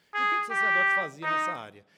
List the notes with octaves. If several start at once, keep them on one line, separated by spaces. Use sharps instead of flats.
G#4
G4
D#4